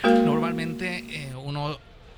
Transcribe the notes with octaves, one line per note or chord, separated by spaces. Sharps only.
G#3 A#3 F#4 A#4 F5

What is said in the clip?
Normalmente eh, uno